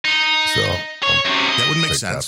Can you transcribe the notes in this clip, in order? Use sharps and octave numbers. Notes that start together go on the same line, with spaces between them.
D#4
C#5
F#2 C3
D#5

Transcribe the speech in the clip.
So um, That would make sense.